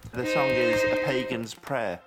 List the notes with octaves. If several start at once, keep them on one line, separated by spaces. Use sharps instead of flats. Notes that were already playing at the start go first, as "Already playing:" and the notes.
D#4 C5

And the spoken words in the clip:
The song is A Pagan's Prayer.